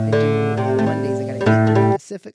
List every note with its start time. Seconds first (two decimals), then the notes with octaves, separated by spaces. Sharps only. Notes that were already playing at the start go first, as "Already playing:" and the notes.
Already playing: A2
0.12 D3
0.57 C3
0.79 A3
0.86 G3
1.41 G3
1.46 A2 A3
1.67 A3
1.75 G3